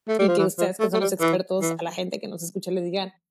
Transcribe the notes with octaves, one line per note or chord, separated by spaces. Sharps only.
A3
G3
F3
E3
F3
A3
A3
G3
E3
E3